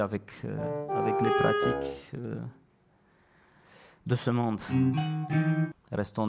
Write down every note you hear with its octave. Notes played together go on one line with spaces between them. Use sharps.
D3
A#2 G4
G#4
C#2
F#2 C3
D#3 F#5
D#3 E3 D#4